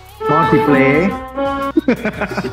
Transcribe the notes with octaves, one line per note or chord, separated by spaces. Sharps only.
A4
C4
C#4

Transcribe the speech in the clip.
Mau di play.